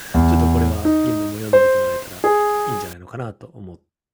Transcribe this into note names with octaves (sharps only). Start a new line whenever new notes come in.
E2
D#4
C5
G#4